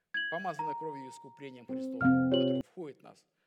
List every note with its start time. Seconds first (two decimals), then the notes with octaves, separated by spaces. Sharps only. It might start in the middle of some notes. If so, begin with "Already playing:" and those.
0.14 G#6 F#7
0.59 A#5
1.69 C4
2.01 F1 C3 C4 F5 F6
2.32 F4 G4 C5 C#5 F#7